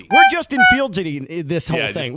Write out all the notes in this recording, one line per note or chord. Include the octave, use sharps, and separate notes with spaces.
G5
F#5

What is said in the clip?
We're just in fields this whole Yeah, thing.